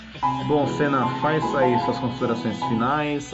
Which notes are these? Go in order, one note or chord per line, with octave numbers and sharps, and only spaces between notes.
C3 G#5 B5
E3 G#3 B3
C3 A5 C6
A5 C6
E3 G#3 B3 G#5 B5
F5 A5
A5
C3 G#5 B5
E3 B3
C3 G#5 B5